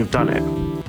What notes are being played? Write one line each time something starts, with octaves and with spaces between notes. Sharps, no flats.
D3 E3 D4 E4 G4